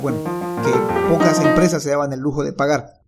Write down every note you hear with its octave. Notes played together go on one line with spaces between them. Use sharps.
D#3
F3
F3
A#2
A#4
G3 A4
F2
G4
G3
F3 D#4
F3
D#4